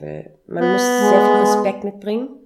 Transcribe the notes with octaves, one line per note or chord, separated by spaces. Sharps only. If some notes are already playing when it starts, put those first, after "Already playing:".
B3
G#3